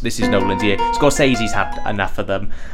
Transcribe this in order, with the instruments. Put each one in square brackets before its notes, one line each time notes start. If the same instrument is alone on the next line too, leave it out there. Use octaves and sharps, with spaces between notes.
[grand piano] B3 [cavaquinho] F4
[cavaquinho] A#4
F4
A#4
F5
F4
F5
G#5
B5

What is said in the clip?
This is Nolan's year. Scorsese's had enough of them.